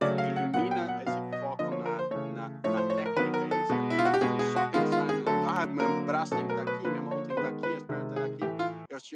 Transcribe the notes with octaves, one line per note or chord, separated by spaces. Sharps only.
C#3 F#3 A3 D5
F5
F#5
A#2 F#3 B3 F#5
G5
F#5
B2 F#3 B3 F5
D#5
D3 F3 A#3 D#5
C#5
A#4
C5
C#3 E3 A3 C#5
A2 F3 A3 C#5
C5
C#5
A#4
D#3 F#3 B3 B4
A#4
A4
B2 G#3 B3
E4
F4
F#4
G4
B2 G#3 B3 G#4
G#4
F#4
D#3 G#3 B3 F4
F4
G#4
D3 F#3 A3 A4
D3 F#3 A#3 A#4
B2 F#3 A3 A4
A#4
B4
D3 F3 A#3 B4
C#5
C5
D#3 G#3 B3 B4
B4
C3 D#3 G#3
G#4
A2 E3 A3 G4
F4